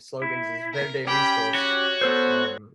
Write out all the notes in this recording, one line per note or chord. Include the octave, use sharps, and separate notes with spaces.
E4
A#4
C#4 G4 G5 B5
F#4 C#5
B3 A4 C5